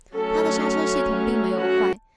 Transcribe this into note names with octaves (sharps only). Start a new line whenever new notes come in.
F#3 A3 C#4 A4
F#4